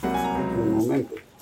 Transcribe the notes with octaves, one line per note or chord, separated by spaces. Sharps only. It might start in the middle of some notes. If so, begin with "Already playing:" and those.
C2 C3 F#3 A#3 F#5
G#5
A#5
C#2 C3 F#3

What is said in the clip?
en el momento.